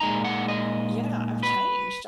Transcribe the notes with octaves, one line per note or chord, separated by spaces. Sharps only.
A#2 G#3 D#4 A#5
F#5
D#5
B4